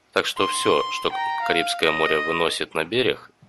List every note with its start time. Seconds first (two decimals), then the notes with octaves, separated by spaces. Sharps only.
0.38 C6
1.12 G5 A#5
1.41 F5
1.81 D#5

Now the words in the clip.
Так что все, что Карибское море выносит на берег